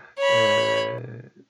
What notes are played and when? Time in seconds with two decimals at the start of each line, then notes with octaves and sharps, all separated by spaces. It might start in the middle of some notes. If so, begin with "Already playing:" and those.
0.19 C#5 B5